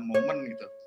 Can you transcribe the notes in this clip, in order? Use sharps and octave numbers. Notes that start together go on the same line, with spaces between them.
C#5